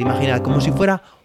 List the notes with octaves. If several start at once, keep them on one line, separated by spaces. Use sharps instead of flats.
G4
G2 G3 C4 G#4
C#2 C3 G3